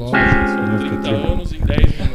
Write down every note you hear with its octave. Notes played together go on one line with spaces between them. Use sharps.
G#3 C4 C#4 F4 G4